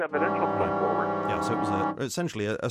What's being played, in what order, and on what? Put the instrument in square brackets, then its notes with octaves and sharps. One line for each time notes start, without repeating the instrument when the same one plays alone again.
[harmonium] G#2 E3 G3 C#4